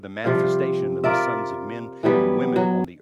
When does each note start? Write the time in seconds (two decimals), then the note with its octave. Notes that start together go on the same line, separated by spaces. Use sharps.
0.24 C3 F3 G3 F5
1.04 F4 A#4 D5 E5
2.03 E3 F#3 G3 B3
2.56 F#3